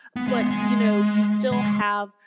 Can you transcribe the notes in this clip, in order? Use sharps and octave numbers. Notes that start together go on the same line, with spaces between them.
B3
G#3
B3
G#3
G#3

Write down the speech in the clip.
but you know, you still have